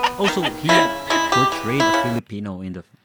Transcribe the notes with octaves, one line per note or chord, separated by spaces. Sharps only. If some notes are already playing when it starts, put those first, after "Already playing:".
Already playing: B3
D#3
C#3 E4
G#3 E4
G4
E3
E4
C#3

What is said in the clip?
Also, he portrayed a Filipino in the